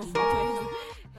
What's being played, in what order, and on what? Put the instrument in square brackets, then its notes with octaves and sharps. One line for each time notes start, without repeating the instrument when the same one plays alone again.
[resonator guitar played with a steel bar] A#4 [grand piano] G#5 C#6 D6